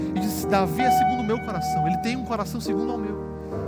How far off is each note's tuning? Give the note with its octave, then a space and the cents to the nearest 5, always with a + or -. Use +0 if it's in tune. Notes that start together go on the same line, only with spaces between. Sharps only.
F#5 +0
F#5 +15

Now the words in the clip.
e disse: Davi é segundo o meu coração, ele tem um coração segundo ao meu.